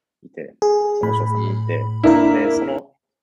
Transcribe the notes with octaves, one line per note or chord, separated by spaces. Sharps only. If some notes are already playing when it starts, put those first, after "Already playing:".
G#4
A2 B5
A#3 D4 E4 A#4